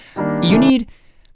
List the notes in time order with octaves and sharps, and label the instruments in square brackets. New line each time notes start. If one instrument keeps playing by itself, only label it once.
[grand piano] D#3 G3 A#3 D4
C#3 E3 A3 D4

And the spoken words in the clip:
you need